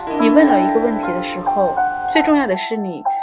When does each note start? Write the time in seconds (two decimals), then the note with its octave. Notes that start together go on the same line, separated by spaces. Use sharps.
0.07 D4 E4 A#4 D#5
0.39 A4 G5 A#6